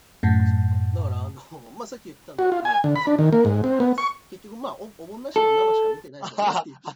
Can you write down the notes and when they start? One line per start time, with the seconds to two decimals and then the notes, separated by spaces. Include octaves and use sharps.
0.23 F#2 A2
2.39 F#4
2.52 F4
2.65 G#5
2.84 D3
2.96 B5
3.07 D4
3.19 D#3
3.33 A#3
3.45 G#2
3.64 C4
3.80 B3
3.98 C#6
5.36 A4